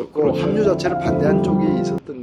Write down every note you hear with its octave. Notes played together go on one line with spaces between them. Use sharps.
D3 F3 C4 C5
D4 D5
E4 E5
F4 F5
D3 F3 C4 E4 E5
G3 G4
G3 G4
F4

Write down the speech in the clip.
있었고 그렇죠. 합류 자체를 반대한 쪽이 있었던